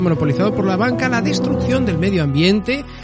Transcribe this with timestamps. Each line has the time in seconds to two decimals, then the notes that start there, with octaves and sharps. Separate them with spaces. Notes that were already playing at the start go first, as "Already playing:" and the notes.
Already playing: B2 E3
0.08 A2
0.16 B3
0.24 A2
0.41 E3 C4
0.58 E3
0.75 A2
0.92 B2 E4
1.04 F#3
1.08 B2
1.16 G3
1.25 B2 B3
1.41 B2 C4
1.59 B2
1.75 B2
1.93 B2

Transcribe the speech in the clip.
monopolizado por la banca, la destrucción del medio ambiente,